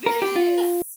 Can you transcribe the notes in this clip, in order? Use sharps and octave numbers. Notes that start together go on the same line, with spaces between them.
A#4
G4
F4